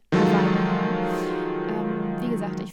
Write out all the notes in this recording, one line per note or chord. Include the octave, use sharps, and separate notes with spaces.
D#3 F3 F#3 G#3 F4 A4